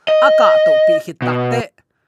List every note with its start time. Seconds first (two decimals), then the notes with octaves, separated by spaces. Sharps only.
0.08 D#5
1.22 B2